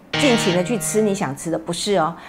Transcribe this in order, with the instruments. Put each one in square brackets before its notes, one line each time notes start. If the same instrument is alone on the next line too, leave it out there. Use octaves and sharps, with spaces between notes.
[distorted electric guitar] A#2 [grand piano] D#3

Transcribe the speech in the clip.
尽情的去吃你想吃的，不是哦。